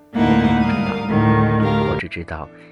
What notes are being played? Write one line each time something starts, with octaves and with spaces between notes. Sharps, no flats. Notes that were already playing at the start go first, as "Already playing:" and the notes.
D2 A2 A#3 D#4 E4 F#5
G#2 G3 A#4 F5 D#6
D2 A2 D#3
D2 G4 A#4 F5